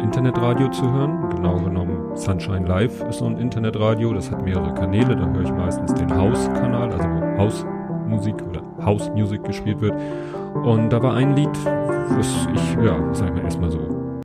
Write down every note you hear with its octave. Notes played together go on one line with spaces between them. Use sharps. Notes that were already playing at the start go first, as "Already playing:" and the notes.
Already playing: F3 C4
E4
F3
C4
F3
E4
F3
E3
G2
A#3
D4
E3
G2
A#3
D4
E3
G2
A#3
D4
C3
C2
G3
D4
C3
C2
G3
D4
C3
C2
G3
D4
G3
E3
D4
F4
G3
E3
D4
F4
G3
E3
D4
F4
G3
D3
D4
F4
G3
D3
D4
F4
G3
D3
D4
F4
C3
E2
E3
A#3
C3
E2
E3
A#3
C3